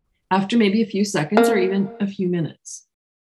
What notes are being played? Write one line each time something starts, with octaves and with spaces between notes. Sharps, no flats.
A#3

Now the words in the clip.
after maybe a few seconds or even a few minutes.